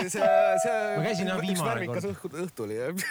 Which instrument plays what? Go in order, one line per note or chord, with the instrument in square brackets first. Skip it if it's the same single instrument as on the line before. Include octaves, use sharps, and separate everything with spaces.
[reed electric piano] E5 F#5